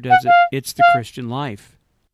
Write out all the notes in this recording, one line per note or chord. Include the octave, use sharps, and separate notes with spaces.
F#5
F5
F5